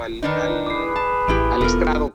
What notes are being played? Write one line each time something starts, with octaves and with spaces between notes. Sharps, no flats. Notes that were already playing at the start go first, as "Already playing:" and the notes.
D#3 D4 D#4 B4
G#4 B4 D6 C7
A5
A1 A3 E4 G4
E1 A2 B3 F4 A4 A#4